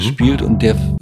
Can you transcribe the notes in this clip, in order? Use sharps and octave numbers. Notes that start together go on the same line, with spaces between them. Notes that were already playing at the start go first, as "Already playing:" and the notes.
F#1 C#2 C#3 G3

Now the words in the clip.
spielt und der,